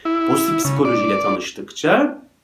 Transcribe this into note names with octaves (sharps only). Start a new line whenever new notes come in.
E4
C#3
D5